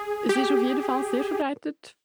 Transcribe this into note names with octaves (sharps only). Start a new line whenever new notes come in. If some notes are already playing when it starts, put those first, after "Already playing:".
Already playing: G#4
G4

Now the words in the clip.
Es ist auf jeden Fall sehr verbreitet.